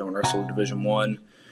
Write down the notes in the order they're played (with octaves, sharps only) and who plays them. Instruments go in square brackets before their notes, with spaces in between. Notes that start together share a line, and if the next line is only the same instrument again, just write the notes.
[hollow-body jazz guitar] C3 F#5 G#5 A#5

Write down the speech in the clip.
I want to wrestle Division One.